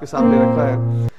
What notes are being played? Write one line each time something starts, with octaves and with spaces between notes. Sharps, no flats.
A#2 A#3 C4